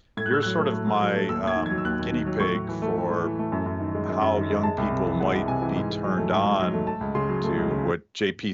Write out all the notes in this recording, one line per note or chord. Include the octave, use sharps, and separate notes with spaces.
A2 G#6
F#6
A2 E6
F#3 F#6
A3
A2
A2
F#3
A3
D#2 E6
D#2 G#6
D#3
G#6
F#3
E6
D#2 F#6
D#2
D#3
F#3
A2 C#6
A2
E3
A3
A2
A2
E3
A3
F#2
F#2
D#3
G#3
F#2
F#2
D#3
G#3
G#3 A5
C2
C3
E3
G#3 F#5
C2
C3 G#5
E3
G#2
G#2
F#3
A3
G#2
G#2
F#3
A3
A3 A5
C#2
C#3 C6
F#3
A3
C#2
C#3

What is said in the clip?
you're sort of my um, guinea pig for how young people might be turned on to what J.P.